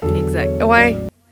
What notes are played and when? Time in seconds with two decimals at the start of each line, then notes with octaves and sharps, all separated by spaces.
0.02 E2 D3 F#3 A4
0.40 C#5
0.77 A1 G#2 F#3 D5